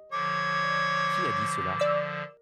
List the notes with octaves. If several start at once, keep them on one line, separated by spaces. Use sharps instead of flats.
D3 F3 C#5 D6
D5 E6